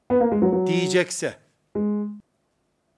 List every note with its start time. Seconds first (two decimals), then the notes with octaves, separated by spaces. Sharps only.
0.10 B3
0.20 A#3
0.31 G#3
0.42 F#3
0.52 F#3
1.75 G#3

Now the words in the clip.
diyecekse